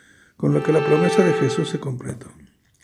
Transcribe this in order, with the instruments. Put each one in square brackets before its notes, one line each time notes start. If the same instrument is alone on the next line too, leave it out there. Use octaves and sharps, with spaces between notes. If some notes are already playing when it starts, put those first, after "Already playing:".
[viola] G4 A4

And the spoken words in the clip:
con lo que la promesa de Jesús se completó.